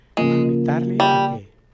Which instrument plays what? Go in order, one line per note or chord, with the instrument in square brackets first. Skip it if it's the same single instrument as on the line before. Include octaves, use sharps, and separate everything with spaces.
[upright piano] C#3 F3 A#3 [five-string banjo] G#3
[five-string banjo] G3